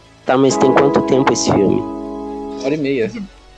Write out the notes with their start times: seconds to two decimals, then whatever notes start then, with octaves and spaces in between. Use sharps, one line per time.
0.50 F#2 G#3 E4 B4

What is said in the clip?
Tá, mas tem quanto tempo esse filme? Uma hora e meia.